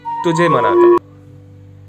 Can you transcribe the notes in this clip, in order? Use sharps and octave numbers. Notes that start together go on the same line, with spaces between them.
A#5
B5
C6
A#4 B5 C#6
F4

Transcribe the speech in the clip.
तुझे मनाता